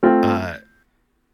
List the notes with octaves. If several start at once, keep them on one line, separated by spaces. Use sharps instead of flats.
A3 C4 F4